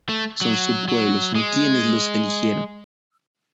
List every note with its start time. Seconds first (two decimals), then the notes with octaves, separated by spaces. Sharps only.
0.09 A3
0.41 F#3
0.88 F#3
1.35 G#3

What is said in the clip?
son su pueblo, son quienes los eligieron.